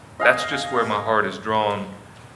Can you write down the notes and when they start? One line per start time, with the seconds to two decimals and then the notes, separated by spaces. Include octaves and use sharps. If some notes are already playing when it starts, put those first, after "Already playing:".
0.20 D#5 F5 G#5